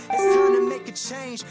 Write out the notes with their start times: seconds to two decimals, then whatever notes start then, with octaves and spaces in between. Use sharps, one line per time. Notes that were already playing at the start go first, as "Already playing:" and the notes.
0.10 G5
0.19 G4
0.28 F#4